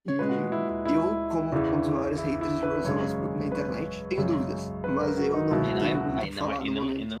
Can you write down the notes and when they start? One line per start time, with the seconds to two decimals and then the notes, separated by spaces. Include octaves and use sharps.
0.08 C#5
0.19 A#2 G#3 B4
0.29 F#4
0.36 G#4
0.52 E4
0.69 E4
0.85 E4
1.52 E2 C#3 E3
2.18 E4
2.41 E4
2.63 B4
2.85 F#2 C#3 G#3 C#5
3.52 B4
4.17 F#2 C#3 G#3 C#5
4.84 B4
5.01 A#4
5.18 F#4
5.34 D#4
5.51 C#2 B2 F#3 E4
5.73 F#4
5.95 F#4